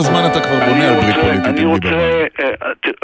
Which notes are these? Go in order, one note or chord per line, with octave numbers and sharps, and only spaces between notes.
G2 A3 B3 C4 G4 D5 F#5